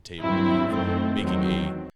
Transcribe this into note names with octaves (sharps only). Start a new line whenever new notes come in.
G2 F#3 C4 E4
F#2 D#3 A3 C4
E2 D#3 F#3 C4